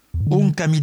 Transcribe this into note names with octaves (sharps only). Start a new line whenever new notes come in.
E2
G#2
D3